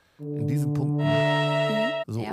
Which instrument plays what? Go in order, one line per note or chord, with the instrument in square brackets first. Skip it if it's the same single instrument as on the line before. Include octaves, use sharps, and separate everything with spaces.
[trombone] D3
[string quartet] E5 A#5